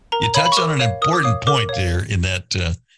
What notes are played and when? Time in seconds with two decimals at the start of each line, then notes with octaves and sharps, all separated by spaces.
0.12 A#4 A#5
0.23 A#5
0.34 C#5 F5 B5
0.46 B5
0.52 C#6
0.57 A#4 D6
0.79 C#5 F5
1.02 A#4 D#6
1.13 D6
1.23 C#5 F5 D#6
1.47 A#4 D6
1.69 C#5 F5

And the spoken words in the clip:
you touch on an important point there in that, uh,